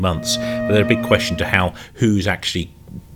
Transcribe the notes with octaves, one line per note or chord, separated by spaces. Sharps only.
A#2 D#5